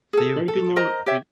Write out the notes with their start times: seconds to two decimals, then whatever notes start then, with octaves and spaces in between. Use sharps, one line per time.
0.13 G#4 A4
0.48 A4
0.76 A#4 C5 D#5 A#5
1.06 G4 C#5 E5